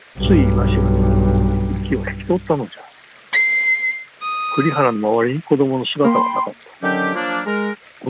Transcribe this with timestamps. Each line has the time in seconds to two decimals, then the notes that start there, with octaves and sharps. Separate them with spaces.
0.17 B1 G2
3.33 C7
4.22 D#6
6.05 A#3 G5 B5 C6
6.83 D3 D#3 F#3 C#4 G4
7.15 F3 F#3 A#3 D4
7.46 G#3 A#4